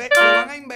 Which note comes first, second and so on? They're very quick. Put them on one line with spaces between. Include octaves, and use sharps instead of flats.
D5 F4 A#3